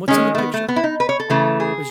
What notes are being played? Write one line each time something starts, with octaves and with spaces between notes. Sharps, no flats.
D#3 G#3 C#4
A3
B3
A3
B3
E4
D#4
B4
C#5
A4
C#3 E3 A3
G#4